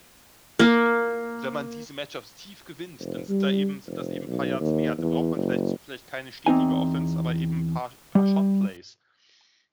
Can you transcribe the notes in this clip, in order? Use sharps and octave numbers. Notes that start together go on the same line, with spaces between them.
A#3
F1
G3
F1
B1
D#2
E2
F#1
E2 C4 D#4 G#5
G3